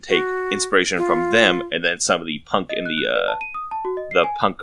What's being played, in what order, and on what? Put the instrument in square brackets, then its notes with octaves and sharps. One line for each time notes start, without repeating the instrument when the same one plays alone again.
[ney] F#4
F4
[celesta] D#5
F#6
F#6
B4
A5
D#7
D#6
A5
F#4
D#5
C7
G#5